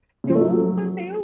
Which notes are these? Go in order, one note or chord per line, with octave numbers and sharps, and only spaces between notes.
C#3
F3
A3
F#3